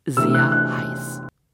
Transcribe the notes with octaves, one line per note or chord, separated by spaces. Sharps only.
C3 E3 A3 D4 E6
F#6
F#6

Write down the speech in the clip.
sehr heiß.